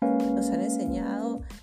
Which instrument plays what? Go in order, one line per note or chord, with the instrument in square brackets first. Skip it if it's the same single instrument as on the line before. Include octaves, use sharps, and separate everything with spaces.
[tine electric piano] G#3 A#3 C#4 B4 F5